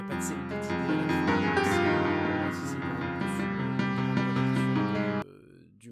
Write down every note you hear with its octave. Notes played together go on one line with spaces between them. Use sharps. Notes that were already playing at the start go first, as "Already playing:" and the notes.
Already playing: G3
F2
F2
G#3
F2
D#3
F2
G2 A#4
G#4
G2
G4
G2
F4
D#3 D#4
D#3
G2
F2
C#3
F2
F2 F4
G3
G3
C3
G3
C3
G3
C3
G3
G#2
G#3